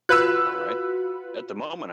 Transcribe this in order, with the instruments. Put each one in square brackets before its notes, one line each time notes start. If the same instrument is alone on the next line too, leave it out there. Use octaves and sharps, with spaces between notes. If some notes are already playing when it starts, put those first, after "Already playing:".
[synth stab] F4 B4 B5 [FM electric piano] F#4 [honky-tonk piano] E6 F#6